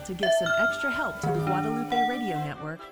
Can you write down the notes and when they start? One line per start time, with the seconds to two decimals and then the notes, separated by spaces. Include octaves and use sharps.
0.23 E5
0.46 F6
1.23 D#3
1.47 D4
1.92 F#5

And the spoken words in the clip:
to give some extra help to the Guadalupe Radio Network